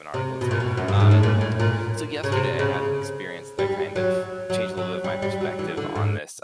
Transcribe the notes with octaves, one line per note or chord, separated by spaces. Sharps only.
C3
B2
A#2
B2
F#2
G2
G#2
A2
A#2
A2
A#2
C#3
C3
C#3
G3
F#3
F#3
F#3
G3
G3
F#3
E3
D3
G#2